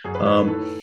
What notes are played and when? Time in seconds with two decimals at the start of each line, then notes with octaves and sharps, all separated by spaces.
0.04 F#2 G#4
0.15 B4
0.26 D#3 C#5
0.36 B4
0.47 A2 A4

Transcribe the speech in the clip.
Um,